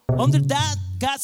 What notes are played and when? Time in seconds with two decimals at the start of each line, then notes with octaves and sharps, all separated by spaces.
0.09 B2
0.26 C#3
0.43 B2
0.59 G2
0.76 F#2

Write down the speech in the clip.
under that God's